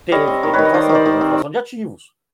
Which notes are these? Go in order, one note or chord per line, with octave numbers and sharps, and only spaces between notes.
G3 C#5 D#5
C4
D#3
D#3 B4 C#5
D#5
D#3 C5 D5
D#3
C5 D5
D#3
C4